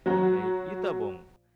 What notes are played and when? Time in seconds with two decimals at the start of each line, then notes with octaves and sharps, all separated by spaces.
0.06 F#3 F#4 A#5